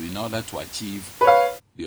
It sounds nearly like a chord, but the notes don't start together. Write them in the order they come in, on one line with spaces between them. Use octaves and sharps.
B4 C#5 F5